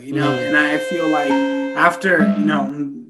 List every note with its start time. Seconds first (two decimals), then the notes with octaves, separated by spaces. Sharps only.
0.23 C5 F5
1.30 C#4 A#5
2.19 G3 G#3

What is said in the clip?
you know. Mm. And I feel like after you know